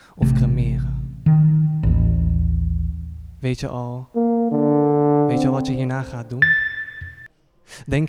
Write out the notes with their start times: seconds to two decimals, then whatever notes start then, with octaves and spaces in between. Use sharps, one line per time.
0.22 A1 C3 A3
1.26 D#3
1.83 A1 D#2
4.16 A#3
4.52 D3
5.33 C4
6.42 A6